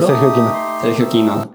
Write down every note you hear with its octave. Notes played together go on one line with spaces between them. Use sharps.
A3 D#4 G4 D#6
C6
A3 C4 D#4 E6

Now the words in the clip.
Sergio Aquino. Sergio Quino.